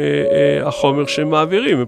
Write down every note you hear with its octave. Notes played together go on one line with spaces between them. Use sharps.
C3 F3 A3 C#5
D5
C3 E3 A3 C#5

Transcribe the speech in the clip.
אה, החומר שהם מעבירים, הם